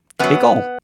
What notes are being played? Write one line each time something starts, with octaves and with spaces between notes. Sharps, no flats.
F#2 F#3 B3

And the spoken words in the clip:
Ik al,